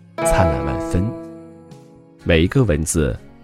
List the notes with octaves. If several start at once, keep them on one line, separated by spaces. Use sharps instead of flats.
E3 E4